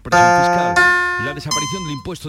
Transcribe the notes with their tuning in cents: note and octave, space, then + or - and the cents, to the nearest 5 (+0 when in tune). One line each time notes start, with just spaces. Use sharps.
F3 +5
F4 +35
C6 -25